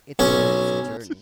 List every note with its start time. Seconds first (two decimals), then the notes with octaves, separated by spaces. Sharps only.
0.19 B1 C#4 C#5